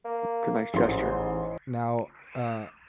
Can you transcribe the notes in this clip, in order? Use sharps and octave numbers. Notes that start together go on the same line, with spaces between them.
A#3
A1 G#2 C6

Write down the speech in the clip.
it's a nice gesture. Now, uh,